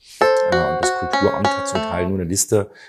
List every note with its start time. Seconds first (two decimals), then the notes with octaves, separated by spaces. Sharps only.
0.21 A4 C5
0.52 F#4
0.83 F#4
1.13 C#4
1.45 C#4
1.75 A3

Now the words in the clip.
Äh, und das Kulturamt hat zum Teil nur eine Liste